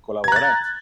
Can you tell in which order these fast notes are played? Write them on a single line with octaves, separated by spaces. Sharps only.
G#6 A#5 F#6 A6